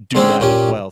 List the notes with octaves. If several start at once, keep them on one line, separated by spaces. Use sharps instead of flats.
D3 G#3 C4 C#4
A#2 C#4 G4